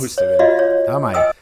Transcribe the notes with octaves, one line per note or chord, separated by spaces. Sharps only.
C#5
F4 F#4 D5 D#5 F5
C#5
D#5 G5 G#5 D#6 E6